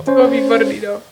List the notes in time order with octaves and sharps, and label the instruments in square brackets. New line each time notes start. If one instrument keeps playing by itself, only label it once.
[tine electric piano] C#4 C5 C#5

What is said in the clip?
To bylo výborný, no.